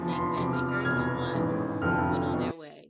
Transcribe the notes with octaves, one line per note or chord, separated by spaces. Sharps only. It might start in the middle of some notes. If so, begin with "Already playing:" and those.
Already playing: F1 E2 D3 F3
B5
C6
E2 C3 F3 D6
F6
F6
F6
F1 E2 B2 G#6
A1 G#2 E3
F1 F2 D3 F3 F6
B2